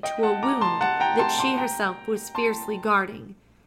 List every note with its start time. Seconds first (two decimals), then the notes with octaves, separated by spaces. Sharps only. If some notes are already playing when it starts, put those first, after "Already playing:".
0.03 D#5 G5
0.23 F#5 A5
0.43 A#5 D6
0.61 A5 C6
0.81 F#5 A5
1.00 G5 A#5
1.19 A5 C6
1.39 A5 C6
1.58 G5 A#5
2.35 A5 C6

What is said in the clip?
to a wound that she herself was fiercely guarding.